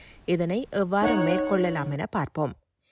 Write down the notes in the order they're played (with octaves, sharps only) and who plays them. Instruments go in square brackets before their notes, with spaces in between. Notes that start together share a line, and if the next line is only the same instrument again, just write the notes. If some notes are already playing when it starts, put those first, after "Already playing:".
[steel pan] D#4 C#5 F#5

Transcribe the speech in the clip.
இதனை எவ்வாறு மேற்கொள்ளலாம் என பார்ப்போம்.